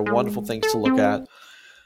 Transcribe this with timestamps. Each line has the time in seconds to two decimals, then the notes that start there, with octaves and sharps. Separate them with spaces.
0.06 G#3
0.63 A4
0.85 C4